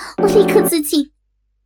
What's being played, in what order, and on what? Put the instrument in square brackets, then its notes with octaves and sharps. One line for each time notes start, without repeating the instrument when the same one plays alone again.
[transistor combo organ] F3 A3 C#4 D4 F#4 G4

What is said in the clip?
我立刻自尽。